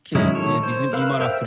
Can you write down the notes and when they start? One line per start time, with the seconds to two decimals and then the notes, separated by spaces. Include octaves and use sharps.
0.15 D#3 F#3 G#3 C#4 E4
0.35 D#3 A4 C#5
0.63 C5
0.93 A#4 B4 F5 B5 E6
1.20 A#4 C5 E5 G5 E6